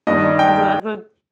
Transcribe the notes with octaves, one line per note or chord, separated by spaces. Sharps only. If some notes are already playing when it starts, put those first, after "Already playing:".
G2 D#3 G3 D#5
G5